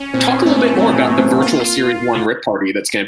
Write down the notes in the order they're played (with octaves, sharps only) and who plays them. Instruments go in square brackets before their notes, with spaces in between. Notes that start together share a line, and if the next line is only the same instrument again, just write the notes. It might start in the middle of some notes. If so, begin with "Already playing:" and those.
Already playing: [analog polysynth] C#4
[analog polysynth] A#2 [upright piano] C4
[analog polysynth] A3 [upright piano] C4
[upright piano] B3
[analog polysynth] F#3 [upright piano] C4
[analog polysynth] A#2 [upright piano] B3
[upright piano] C4
B3
[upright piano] A#3 [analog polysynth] F4